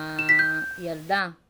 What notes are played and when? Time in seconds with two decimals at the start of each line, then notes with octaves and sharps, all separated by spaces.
0.19 E7
0.29 B6
0.39 G6